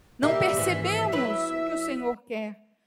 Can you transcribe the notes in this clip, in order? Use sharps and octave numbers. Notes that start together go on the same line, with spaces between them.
G3 A#3 E5
D#2 G#2 E3
F#3 E4 B4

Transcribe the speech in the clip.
não percebemos o que o Senhor quer.